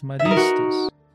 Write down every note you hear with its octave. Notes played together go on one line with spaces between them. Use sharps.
E5
D#4
A#4
F#4